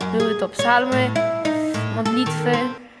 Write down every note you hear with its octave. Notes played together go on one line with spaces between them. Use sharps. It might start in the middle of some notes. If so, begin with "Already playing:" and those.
F#2
G#4
C#5
A2
E4
D#4
A2
A4
D#3
C4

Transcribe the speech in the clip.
Były to psalmy, modlitwy.